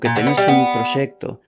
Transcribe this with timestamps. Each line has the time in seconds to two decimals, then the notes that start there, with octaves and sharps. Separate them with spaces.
0.05 A#2
0.16 D3
0.27 B3
0.37 G3
0.48 B3